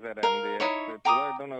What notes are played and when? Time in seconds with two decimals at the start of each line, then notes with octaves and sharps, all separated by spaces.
0.23 A#4 F5
0.60 D#4 E4 C#5
1.05 G5 A#5 D6 D#6